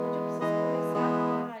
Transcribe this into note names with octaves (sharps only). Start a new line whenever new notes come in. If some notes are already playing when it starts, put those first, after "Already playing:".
Already playing: E3 G#3 B3
E3 G#3 B3 D#5
E3 G#3 B3